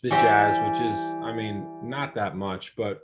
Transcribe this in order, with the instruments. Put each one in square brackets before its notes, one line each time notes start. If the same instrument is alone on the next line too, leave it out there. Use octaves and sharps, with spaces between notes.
[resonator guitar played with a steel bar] E3 G3 G4 C5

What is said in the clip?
the Jazz, which is I mean not that much, but